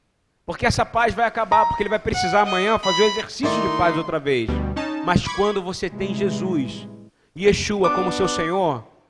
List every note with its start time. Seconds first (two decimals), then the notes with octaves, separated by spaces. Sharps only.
1.52 A#5
2.13 F#5
2.46 D#5
2.83 B5
3.43 D#3 A3 A#3 D#4 E4 D5 C6
4.48 D2 B2 G3
4.76 C#4 D#4 A5
5.26 B5 C#6 D6 G#6
5.89 A2 C3 E3 G3 G#3 E4
7.84 B3 D4 D6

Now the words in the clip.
Porque essa paz vai acabar, porque ele vai precisar amanhã fazer o exercício de paz outra vez. Mas quando você tem Jesus, Yeshua como seu Senhor,